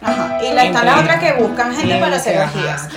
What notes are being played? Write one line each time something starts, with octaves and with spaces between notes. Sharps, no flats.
B3 E5 G5
D4
E3
B3
B2